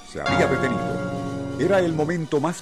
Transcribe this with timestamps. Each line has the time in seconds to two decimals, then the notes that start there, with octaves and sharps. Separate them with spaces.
0.26 A#1 F#2 C#3 C#5 F5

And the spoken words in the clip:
se había detenido. Era el momento más